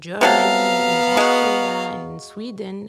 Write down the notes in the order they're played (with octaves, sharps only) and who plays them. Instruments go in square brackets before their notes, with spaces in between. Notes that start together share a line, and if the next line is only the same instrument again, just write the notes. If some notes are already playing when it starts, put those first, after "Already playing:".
[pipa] C3 F#3 A4 [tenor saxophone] B3 [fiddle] F5 A#5
[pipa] G#3 F#4